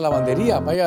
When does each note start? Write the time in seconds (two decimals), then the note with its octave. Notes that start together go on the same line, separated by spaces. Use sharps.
0.11 C3 D#5
0.30 F2
0.47 F1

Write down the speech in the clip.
lavandería, vaya